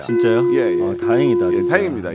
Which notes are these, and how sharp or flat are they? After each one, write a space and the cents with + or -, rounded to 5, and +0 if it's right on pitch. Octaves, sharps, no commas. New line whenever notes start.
F4 +15
F4 +15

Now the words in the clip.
진짜요? 예, 예. 어, 다행이다. 예. 다행입니다.